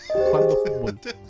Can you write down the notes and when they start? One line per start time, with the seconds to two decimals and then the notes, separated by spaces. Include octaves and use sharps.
0.10 D#5
0.15 G4
0.20 C5
0.26 G#4